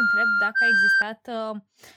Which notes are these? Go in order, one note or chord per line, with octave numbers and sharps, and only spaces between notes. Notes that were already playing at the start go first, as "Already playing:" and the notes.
Already playing: F6
G6